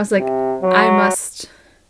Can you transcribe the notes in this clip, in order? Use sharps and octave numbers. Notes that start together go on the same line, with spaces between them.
C3
F#3